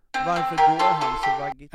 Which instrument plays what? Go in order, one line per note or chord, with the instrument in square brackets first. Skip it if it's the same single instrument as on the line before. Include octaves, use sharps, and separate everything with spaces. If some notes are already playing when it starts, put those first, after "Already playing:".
[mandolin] C4
C4
G4 A#4
F4 A4
F4 A4
G4